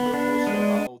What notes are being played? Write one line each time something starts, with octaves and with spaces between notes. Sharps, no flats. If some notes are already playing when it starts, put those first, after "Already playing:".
Already playing: B3
D4
G#3